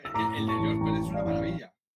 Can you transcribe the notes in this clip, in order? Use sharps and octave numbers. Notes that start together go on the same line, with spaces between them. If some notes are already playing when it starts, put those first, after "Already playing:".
E6
A2 A#5 D6
A2
A5 C#6
A1
A1 G5 A#5
A2
D5 F5
A1